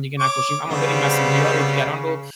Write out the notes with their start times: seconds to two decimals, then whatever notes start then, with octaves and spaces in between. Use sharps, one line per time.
0.20 C#5 D6
0.69 C#3 G3 B3 C4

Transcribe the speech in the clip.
دیگه نکشیم اما بریم مسیحی ها رو دیگران رو